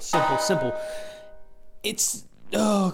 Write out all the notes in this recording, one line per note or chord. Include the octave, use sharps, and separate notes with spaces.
G3 G#3 D#4 B4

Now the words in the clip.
simple, simple. It's oh